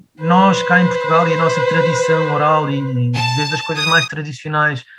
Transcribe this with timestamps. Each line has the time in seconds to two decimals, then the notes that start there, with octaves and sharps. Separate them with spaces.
0.22 B4 C5
3.14 A5
3.76 D#6